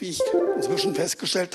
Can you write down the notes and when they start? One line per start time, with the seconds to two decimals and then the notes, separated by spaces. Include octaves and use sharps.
0.20 C5
0.27 A4
0.34 F4
0.40 D5
0.47 G4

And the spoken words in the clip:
wie ich inzwischen festgestellt